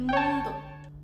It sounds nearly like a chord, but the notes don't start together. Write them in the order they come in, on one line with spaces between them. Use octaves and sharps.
G5 C#5 A5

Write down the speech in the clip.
mundo